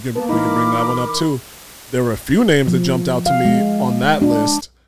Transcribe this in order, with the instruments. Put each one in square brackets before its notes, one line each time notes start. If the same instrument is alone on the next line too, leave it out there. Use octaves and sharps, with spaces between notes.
[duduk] A#3 [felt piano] B3 [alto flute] A5
[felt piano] E3 D#4 [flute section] A#4 D6 [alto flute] B5
[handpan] F3
F5
G#3
D4